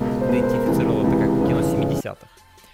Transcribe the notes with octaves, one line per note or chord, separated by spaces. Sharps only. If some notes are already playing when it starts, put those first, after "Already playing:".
Already playing: C#2 B2 A#4
C5
C#2 B2 B4
A#4 C5
A#4
C#2 C3 E3
C#2 C3 E3
G1 F2 C#3 E3 B4
C#3 E3